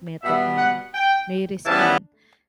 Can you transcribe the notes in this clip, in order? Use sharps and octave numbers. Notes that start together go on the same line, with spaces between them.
B2 G3 B3 E5
F#5
G5
C#3 E3 G3 B3 A5